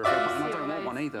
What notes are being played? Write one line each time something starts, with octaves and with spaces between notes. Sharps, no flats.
F4 F#4 D5 E5 D6